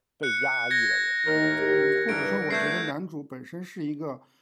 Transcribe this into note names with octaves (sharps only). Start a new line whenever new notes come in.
F#6 C#7
G#6 A#6
D#2 A2 D#3 A#4
G4
G2 D3 E3 A#4 D7
D3 A3 G6 G#6 C7